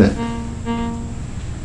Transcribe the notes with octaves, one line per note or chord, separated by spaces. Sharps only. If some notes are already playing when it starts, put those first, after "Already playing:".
A#3
A#3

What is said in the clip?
it